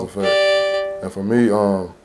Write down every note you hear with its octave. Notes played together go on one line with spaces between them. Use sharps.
G4 D5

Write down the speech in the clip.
That's a fact. And for me, um,